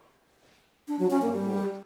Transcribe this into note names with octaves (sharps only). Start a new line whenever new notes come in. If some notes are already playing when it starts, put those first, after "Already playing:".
D4
F#3
C#4
A#3
G3